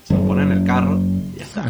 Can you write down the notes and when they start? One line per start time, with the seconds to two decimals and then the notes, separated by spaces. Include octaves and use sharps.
0.10 F#1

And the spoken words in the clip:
Se los pones en el carro y ya está.